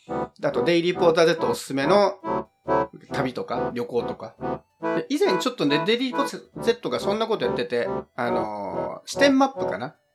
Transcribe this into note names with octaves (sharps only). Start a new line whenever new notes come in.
D2 C3 E3 G3 B3
D2 C3 E3 G3 B3
D2 C3 E3 G3 B3
D2 C3 F#3 A3 E4
D2 C3 F#3 A3 E4
D2 C3 F#3 A3 E4
D2 C3 F#3 A3 E4
D2 C3 E3 B3
D2 C3 E3 B3
D2 C3 E3 B3
D2 C3 E3 B3
E3 A3 E4 B4
E3 A3 E4 B4
E3 A3 E4 B4
E3 A3 E4 B4
D2 C3 G3
D2 C3 G3
D2 C3 G3
D2 C3 G3
E2 B2 F#3
E2 B2 F#3
E2 B2 F#3
E2 B2 F#3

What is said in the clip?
あと、デイリーポータル Z おすすめの 旅とか旅行とか。で、以前ちょっとね、デイリーポータル Z がそんなことやってて、あのー視点マップかな？